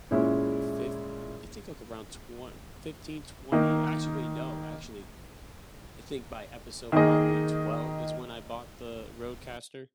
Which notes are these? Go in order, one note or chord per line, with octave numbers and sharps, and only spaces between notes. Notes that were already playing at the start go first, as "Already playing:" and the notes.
A#2 G#3 C#4 E4
D#3 A#3 D#4
D#3 A#3 D#4 G#4 D#5